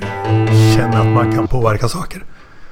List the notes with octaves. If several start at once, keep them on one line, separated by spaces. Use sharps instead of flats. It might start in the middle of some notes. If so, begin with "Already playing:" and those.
G2
A2
A2
G2
A2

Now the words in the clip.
känna att man kan påverka saker.